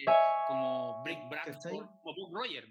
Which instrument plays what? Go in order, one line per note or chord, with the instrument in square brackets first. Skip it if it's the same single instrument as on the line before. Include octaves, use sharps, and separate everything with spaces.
[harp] C#5 E5 G#5